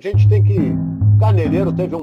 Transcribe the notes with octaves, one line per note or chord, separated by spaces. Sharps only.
G#2
E3 G#3 C4
G#2
E3 G#3 C4